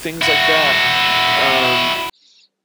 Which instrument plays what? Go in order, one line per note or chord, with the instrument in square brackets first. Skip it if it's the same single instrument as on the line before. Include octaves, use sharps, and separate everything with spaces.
[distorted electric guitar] E4 F#4